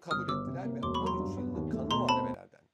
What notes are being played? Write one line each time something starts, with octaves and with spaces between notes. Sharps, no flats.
G1 D#6 F6
G1 D6 E6
C3
A#3
E1 C6 D6
B5 C#6
F#3
A#5 C6
G2
B3
D#2
A3
B2 A#5 C6
C4 A5 B5